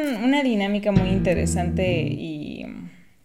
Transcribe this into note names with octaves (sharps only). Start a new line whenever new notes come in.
A1 A#2 E3 F3 A#3
E2
A#2 D3